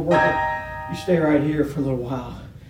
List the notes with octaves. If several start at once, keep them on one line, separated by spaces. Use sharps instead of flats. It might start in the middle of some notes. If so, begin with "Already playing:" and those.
D#5 G5 A#5 E6 G#6 A#6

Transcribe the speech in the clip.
working, you stay right here for a little while,